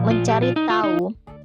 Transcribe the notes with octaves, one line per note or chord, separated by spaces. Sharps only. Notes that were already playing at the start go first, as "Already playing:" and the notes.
Already playing: A#2 F3
F4
G4
F4
D#4
F4
D#4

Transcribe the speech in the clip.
mencari tahu